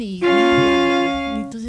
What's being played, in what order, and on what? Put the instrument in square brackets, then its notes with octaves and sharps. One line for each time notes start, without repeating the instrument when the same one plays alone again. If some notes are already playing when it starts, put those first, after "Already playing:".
[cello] C#4 F5 [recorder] F4